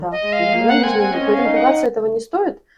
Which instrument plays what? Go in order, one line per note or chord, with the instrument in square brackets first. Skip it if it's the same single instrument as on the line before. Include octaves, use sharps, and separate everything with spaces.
[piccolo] D#5
[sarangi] G#3
[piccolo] F5
[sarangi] A#3
[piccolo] F#5
[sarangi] C4 [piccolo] G#5
[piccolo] G#5
[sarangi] C#4 [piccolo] D#5
[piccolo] F5
[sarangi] D#4
[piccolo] F#5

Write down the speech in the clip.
Да, да, гормональные изменения. Поэтому пугаться этого не стоит.